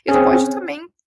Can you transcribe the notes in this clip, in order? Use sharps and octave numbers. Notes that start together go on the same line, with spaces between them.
C4 C#4 G#4